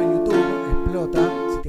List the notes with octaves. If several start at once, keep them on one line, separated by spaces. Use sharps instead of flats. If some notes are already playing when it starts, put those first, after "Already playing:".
Already playing: F3 A3 D4
C#4 F4 A4
C#4 F4 A4